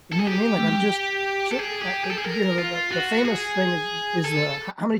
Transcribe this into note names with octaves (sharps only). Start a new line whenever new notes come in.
A4
G#4
G4
A4
G#4
G4
G#4
A4
G#4
A#4
F4
F#4
G#4
A4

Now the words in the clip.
You know what I mean? Like mm. I'm just so uh, it, you know the, the, the famous thing is is the how many